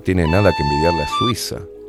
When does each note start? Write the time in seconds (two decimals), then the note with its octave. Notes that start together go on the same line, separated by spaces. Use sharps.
0.24 B5
0.28 A5
1.11 D6